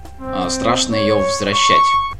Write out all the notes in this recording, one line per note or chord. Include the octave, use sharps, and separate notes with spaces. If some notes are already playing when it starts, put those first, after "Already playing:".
C4
C#5
C#6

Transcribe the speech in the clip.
А, страшно ее возвращать.